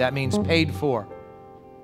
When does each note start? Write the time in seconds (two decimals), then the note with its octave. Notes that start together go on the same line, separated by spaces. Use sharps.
0.25 G2
0.33 G#3
0.42 F#2